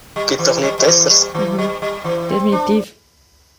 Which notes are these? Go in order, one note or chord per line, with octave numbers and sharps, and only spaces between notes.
G3
E3
G3
G3
E3
G3
E3
G3
G3
E3
C4
D4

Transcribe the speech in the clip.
gibt doch nichts Besseres. Definitiv.